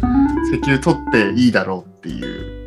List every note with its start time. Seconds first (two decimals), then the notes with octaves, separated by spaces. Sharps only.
0.03 B3
0.14 C#4
0.26 D4
0.37 E4
0.63 D4
0.89 D4
1.07 D4
1.14 E4